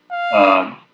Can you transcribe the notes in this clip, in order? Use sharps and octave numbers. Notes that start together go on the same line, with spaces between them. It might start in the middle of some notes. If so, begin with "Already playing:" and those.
F5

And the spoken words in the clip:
um,